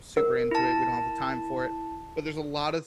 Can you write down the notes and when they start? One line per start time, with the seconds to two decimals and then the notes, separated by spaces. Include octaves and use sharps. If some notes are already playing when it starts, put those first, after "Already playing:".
0.17 A#4
0.51 E4 A5